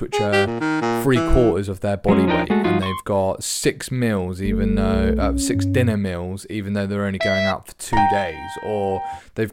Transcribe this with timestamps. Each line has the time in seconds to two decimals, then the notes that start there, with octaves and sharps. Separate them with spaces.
0.13 G#4
0.32 G4
0.47 A#2
0.60 D#3
0.81 A#2
1.15 E3
2.08 F#3 G#3 C#4
2.27 F3 D4 D#4 A#4 G5
2.50 G#3 A3 F#4 A4
2.64 F3 D#4 F4 F#4
2.83 C6 C#6
4.45 F#1 A3
4.93 B1
5.22 C#4
5.55 G2
7.21 E5
7.93 G5 A#5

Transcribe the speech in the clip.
which are three quarters of their body weight, and they've got six meals, even though uh, six dinner meals, even though they're only going out for two days, or they've